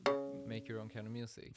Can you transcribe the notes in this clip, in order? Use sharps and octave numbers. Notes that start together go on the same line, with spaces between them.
C#3